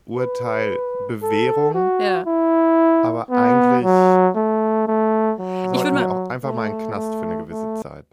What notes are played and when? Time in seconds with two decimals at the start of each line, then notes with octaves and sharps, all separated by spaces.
0.17 B4
1.23 A4
1.74 F#4
2.27 E4
3.31 B3
3.84 F#3
4.36 A3
4.88 A3
5.40 F#3
6.44 A3
6.96 A3
7.49 A3